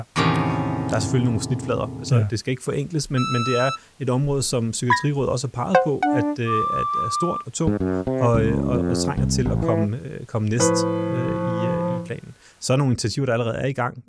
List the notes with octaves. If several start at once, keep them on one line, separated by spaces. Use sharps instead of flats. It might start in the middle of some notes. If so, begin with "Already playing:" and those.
E2 A2 C3 D#3 C#4
E6
B5 G#6 A#6
C5 F#5
D4 F#5
D6
G#2
F#2
C3
C#2
F2
C2
A1
E3
A2 F3 B4